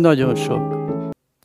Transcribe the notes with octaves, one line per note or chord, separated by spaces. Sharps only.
D#3 G#3 C#4 G#4
G4
D#3 G#3 C#4 G4
G#4
E3 A3 C#4 E4 A4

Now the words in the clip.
nagyon sok.